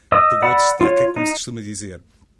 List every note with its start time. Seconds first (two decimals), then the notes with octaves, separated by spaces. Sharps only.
0.12 D#5 D#6 E6
0.42 D5 F#5 B5 E6
0.81 F4 C#5
1.16 D#4